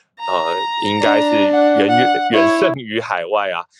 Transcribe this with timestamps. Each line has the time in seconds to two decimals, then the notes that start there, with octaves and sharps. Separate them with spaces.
0.20 A#5
1.03 D4
1.52 F#5
1.88 F#5
2.34 E4 C#5